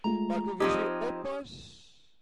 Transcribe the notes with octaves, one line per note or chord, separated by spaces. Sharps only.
G#3 A3 F4 A#5
F3 C4 D#4 G4 D#6 G#6